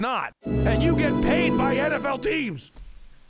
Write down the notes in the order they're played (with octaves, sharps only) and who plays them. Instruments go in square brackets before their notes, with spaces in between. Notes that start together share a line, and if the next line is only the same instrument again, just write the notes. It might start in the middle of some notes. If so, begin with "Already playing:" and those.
[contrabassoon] G1 [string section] C2 G#3 E5
[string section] C#3 E4 B4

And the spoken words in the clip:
not. And you get paid by NFL teams.